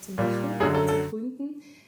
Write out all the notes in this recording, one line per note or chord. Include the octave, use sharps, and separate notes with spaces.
A#2 G3
F#2 D3 F#3 G#4
A4
A4